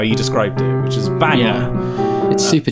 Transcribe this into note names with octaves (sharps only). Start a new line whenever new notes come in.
C3
C3
C3
C3
F#3
F#3
B2
F#3
A2 G4
G3